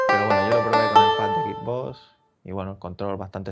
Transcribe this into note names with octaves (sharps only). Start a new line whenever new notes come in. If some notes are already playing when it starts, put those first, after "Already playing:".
Already playing: C5
G4
D4
D5
D4
A4